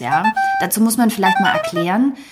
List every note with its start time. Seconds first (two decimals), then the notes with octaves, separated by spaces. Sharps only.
0.12 G5
0.24 A5
0.37 G5
1.26 A5
1.36 G5
1.45 F#5
1.55 D#5
1.64 E5
1.76 D#5